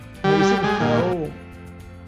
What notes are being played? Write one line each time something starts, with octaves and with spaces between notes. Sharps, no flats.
G3
G#3
A#2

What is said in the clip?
me hubiese gustado